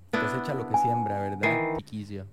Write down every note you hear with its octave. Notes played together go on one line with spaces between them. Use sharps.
B3 D4 E4
G#5
D#3 E3 C7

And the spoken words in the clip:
cosecha lo que siembra, ¿verdad? Tiquicia.